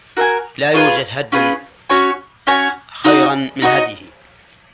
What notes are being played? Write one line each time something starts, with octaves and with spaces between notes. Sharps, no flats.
F#4 A#4 F5 G#5
C#4 F4 G#4 B4
C#4 F4 G#4 B4
C#4 F#4 C#5 G#5
C#4 F#4 C#5 G#5
D#4 F#4 B4 D#5
D#4 F#4 B4 D#5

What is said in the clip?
لا يوجد هدي خيرا من هديه.